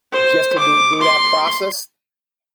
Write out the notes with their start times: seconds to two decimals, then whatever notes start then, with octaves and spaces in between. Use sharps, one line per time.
0.12 C5
0.58 D6
1.01 C6